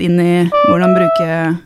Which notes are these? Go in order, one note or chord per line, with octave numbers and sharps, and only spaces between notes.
D5
E5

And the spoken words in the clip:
inn i hvordan bruke